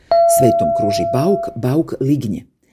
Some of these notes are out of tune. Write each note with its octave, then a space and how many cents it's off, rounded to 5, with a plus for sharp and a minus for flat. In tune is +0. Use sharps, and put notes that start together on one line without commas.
E5 +45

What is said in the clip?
Svetom kruži bauk, bauk lignje.